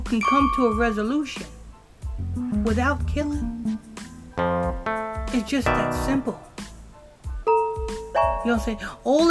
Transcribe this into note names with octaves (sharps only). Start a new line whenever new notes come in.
C#6 D6 D7
F1
B3
G#3
E2
D#2
D4
A#3
A3
F2 F3
A3
B2 D#3 D5 E5
A4 A#5
C#5 D5 E5 G#5 A#5 C#6